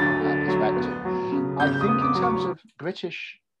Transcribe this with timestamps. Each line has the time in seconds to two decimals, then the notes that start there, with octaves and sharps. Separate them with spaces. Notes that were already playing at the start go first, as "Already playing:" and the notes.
Already playing: D2 F#3 A6
0.21 D3
0.48 F#3
0.76 B3
1.05 F#3
1.32 C#3
1.60 C#3 G6
1.81 D#6
1.88 B3
2.02 D6
2.15 F#3
2.23 C#6